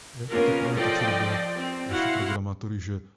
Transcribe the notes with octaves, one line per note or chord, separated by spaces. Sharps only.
A#3 B3 C#4 F4 A#4
F3 A4 D5 D#5 G5 C6
C4
E4 F#4 F5 F#5 C6